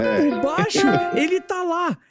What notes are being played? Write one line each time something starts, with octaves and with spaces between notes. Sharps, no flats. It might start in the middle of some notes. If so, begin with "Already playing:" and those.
B4
F4
G4
F4